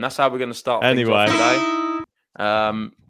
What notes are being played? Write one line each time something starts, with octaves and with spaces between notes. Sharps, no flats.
D#4 E4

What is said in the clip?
That's how we're going to start Anyway. off today. Um,